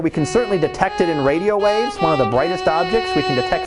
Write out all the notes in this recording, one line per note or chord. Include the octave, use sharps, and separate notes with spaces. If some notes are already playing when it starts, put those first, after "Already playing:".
F#4
G#4
G#4
G4
F#4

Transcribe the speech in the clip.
We can certainly detect it in radio waves, one of the brightest objects. We can detect